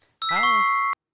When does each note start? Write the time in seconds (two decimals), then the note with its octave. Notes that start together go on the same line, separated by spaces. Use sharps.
0.22 E6
0.29 B6
0.36 C7
0.43 C#6